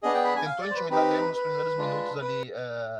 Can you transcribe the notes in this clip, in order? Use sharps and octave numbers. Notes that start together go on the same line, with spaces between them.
B3 D4 G#4 D#5
G5
B5
G#5
F5
D5
C5
B4
C4 D#4 G4 B4
B4
G#3 D4 F4
B4